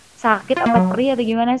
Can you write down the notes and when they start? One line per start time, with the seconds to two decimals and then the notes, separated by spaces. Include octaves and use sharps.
0.57 F4
0.66 A#3
0.76 F#3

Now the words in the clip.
sakit atau perih atau gimana